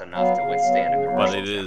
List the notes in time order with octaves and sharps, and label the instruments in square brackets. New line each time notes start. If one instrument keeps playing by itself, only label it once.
[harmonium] F#3 B3 [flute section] F5
[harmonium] C#3
F#3 B3
C#3
F#3 B3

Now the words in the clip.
enough to withstand a commercial. But it gym.